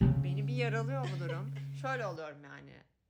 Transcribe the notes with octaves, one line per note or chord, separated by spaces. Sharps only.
C#3 C4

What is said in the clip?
Beni bir yaralıyor bu durum. Şöyle oluyorum yani.